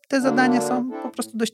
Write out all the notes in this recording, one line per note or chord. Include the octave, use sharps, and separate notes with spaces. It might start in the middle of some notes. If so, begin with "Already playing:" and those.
D3 F#3 A#3 D4
C4 D4 E4 A4
A2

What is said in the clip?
te zadania są po prostu dość